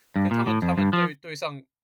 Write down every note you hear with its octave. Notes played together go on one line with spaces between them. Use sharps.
G2
A#2
A2
F2
G2
F3